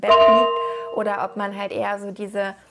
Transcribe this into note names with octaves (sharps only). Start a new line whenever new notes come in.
A#4 E5 C6 F7